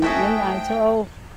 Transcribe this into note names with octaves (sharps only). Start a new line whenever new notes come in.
C3 A3 E4 F#4 G#4 A4 G5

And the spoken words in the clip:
nhân ái châu Âu,